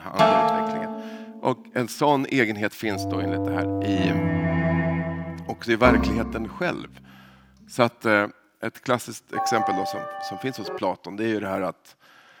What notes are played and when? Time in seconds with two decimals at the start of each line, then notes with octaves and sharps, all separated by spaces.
0.19 A3 A#3 C#4
2.83 G2
3.92 F2 E3
5.85 C2 F2 A#3 C6
9.33 C#5 G5
9.58 D5
9.94 D5
10.64 F#3 G#4